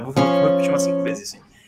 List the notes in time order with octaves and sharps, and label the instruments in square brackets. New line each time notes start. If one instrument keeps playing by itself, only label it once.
[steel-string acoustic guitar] F3 C#4 C#5